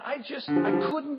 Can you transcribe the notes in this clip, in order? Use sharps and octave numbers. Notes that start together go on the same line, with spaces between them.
D3
F3
G3
F3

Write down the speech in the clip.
I just, I couldn't